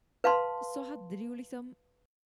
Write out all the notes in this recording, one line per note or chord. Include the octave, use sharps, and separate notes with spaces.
B4 F5 A5 C6